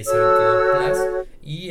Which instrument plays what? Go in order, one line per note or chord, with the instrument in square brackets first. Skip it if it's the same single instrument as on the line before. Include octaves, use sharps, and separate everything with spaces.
[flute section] F#4 A4 C#5 E6